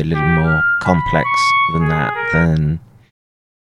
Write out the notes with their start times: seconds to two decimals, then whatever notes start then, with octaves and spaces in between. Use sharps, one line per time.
0.15 G4
0.47 F6
0.85 B5
1.25 C#6
1.81 G#4
2.16 A#4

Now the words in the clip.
a little more complex than that. Than